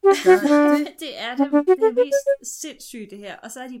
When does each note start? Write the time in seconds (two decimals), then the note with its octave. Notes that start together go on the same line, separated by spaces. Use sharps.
0.04 G4
0.26 F#4
0.43 C#4
0.48 D4
1.37 C#4
1.52 D4
1.67 F#4
1.81 A4
1.97 B4
2.11 C#5
2.27 C#5